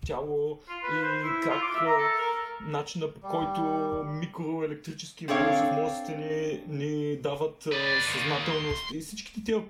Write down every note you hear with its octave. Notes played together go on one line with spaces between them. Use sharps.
F4
B4
C5
E4
F4
D6
E5
A#5
A4
A#4
G3
C4 D4 A4 C#5 F5
B4 D5
D#2 D#3
C6